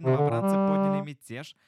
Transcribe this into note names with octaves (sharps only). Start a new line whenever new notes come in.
C3
D3
A#2
G3